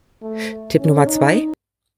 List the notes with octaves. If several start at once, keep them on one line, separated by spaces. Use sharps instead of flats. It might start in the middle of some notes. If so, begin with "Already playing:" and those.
A3
C#4
D#4